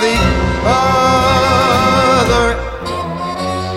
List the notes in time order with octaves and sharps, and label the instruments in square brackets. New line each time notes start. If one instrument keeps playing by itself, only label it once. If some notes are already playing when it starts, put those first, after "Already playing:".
[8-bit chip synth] F2 B2 F#3 [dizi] C5